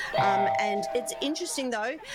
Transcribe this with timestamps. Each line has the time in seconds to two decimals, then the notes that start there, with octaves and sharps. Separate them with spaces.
0.14 D#5 E5 G5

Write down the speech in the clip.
Um, and it's interesting though,